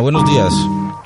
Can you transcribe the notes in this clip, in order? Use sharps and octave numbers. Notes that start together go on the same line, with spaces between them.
G2 D#3 G3 A#5 D6
G2 D#3 G3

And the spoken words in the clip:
Buenos días.